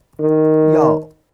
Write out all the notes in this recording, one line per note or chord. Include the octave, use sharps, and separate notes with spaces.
D#3